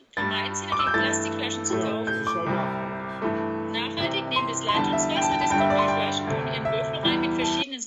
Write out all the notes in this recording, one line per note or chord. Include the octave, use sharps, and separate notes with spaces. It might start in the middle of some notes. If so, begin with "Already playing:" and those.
G2 G3 A6
D6
E6
G6
G2 E3 A3 A6
A2 A3
G6
D6
C2 C3 G3
G2 E3 A3
C2 C3 E3
C6
C6
E2 D3 G3 A5
E5
G5
A5
G5
A5
G2 D3 G3 G5
E5
D5
C6
G5
D2 C3 A3
E5
E2 E3 G3
A5